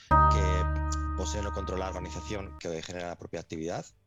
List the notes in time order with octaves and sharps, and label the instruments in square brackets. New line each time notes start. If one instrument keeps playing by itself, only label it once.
[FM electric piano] D2 [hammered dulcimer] D#4